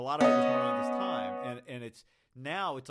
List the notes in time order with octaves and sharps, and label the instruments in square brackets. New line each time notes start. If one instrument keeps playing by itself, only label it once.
[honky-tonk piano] B3 D#5 [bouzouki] C#4